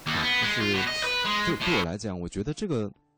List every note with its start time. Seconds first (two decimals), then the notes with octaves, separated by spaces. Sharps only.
0.06 D#2
0.23 B3
0.42 G#3
0.61 F4
0.74 B2
0.87 D#5
1.04 B4
1.25 G#3
1.61 A2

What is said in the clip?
对，但是对对我来讲，我觉得这个，